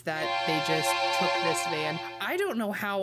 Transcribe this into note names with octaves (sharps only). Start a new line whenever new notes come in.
F4 C#5 G5 A5